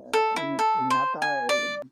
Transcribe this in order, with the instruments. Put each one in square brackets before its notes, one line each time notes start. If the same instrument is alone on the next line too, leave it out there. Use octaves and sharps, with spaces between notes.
[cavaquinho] A4
E4
A4
C5
G#5
D5